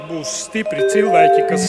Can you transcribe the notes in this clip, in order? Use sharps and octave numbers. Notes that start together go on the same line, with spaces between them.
D#5
G4
A4
F5
G4
A4
F#3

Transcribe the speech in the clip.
būs stipri cilvēki, kas